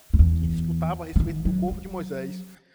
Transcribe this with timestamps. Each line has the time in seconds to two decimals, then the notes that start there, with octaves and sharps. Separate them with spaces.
0.14 F#2
0.19 E2
1.16 E3
1.20 D#3
1.45 F#3
1.71 F#3